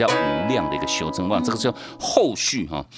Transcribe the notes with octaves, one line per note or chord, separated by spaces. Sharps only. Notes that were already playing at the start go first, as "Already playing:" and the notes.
C#4 D#4 E4 B4